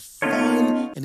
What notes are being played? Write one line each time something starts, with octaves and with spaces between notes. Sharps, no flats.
B3 C#4 D#4 F4 A4 C#5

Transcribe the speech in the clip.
fun and